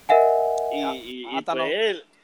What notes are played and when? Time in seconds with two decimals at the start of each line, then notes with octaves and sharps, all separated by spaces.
0.09 A#4 D#5 E5 F#5 G#5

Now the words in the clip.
Y, Ya, y, y pues él-